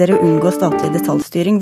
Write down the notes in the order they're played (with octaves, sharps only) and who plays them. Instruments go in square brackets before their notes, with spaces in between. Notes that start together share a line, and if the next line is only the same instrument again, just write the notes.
[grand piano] A4 [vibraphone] D5
[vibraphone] D5
D4
A3
[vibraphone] G3 [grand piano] G4
[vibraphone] D4
D4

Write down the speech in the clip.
dere unngå statlig detaljstyring.